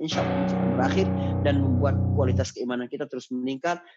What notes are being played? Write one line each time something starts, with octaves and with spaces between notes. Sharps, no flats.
B1 F#2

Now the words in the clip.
Insya Allah ini cepat berakhir dan membuat kualitas keimanan kita terus meningkat.